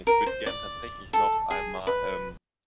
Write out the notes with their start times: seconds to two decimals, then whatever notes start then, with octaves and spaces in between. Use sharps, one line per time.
0.07 A#4
0.26 C5
0.46 D5
1.13 A4
1.51 G#4
1.87 B4